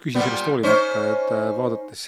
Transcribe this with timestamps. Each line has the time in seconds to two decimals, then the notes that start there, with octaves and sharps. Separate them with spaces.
0.15 A#2 G3 B3
0.63 C#4 D#4 C5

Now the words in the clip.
küsin sellest hoolimata, et vaadates